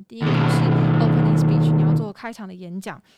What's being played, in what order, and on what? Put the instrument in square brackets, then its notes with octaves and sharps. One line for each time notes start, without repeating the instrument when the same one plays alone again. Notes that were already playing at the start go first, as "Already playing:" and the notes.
[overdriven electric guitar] D#2 B2